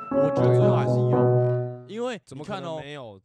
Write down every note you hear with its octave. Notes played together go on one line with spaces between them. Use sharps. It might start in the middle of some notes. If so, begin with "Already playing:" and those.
Already playing: E6
C#4
B2
G#3
B2
B2